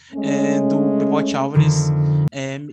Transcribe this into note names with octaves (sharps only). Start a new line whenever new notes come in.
G#3 A3 C#4
F2 D3 D#3